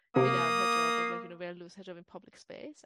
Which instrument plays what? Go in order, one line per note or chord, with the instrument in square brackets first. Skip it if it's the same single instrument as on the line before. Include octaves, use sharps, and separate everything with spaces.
[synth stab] C3 [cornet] A#3 [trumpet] D#6